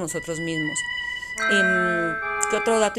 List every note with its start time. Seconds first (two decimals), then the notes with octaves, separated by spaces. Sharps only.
0.10 B5
1.38 A3 E6 G6 C7
2.22 G#4 D6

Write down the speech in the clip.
nosotros mismos. Em, ¿Qué otro dato